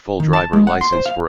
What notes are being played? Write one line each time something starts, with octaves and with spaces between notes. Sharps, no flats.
D#3
A5
G#3
F#5
C6
C5
F5